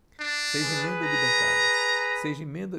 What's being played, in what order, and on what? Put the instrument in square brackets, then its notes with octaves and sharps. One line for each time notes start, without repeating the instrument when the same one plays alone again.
[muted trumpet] D4
[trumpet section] G#4 B4
[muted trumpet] A#5